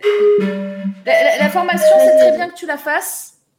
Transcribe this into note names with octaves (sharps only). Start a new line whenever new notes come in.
G#4
G3
E5
G3
D#5